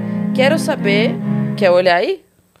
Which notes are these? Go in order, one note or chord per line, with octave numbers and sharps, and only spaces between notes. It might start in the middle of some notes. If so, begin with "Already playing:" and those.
Already playing: A#2 F3 G#3
C3 F3
C#3 F3 A#3
C#3 E3 G3 G#3